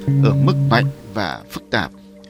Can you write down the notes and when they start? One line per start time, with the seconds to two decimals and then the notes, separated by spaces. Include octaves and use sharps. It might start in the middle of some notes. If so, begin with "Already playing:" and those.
0.08 C#3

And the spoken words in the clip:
ở mức mạnh và phức tạp.